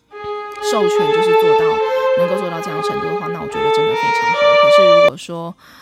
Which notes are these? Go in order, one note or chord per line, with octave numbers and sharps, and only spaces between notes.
G#4
G#4
A4
C5
G#4
A4
A#4
D5